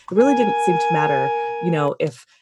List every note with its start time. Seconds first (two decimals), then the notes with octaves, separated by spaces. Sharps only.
0.15 A#4 G#5